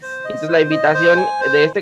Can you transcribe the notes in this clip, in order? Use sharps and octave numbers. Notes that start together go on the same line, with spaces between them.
C5
D#5
C5
D#5
C5
G#5
C5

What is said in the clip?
Entonces la invitación de este